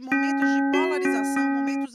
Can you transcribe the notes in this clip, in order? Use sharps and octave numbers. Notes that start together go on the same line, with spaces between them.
C#4
C#4
F#4
C#4
C#4
C#4